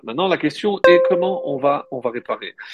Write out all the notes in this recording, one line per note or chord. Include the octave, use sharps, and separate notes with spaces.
C5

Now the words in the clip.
Maintenant, la question est comment on va, on va réparer.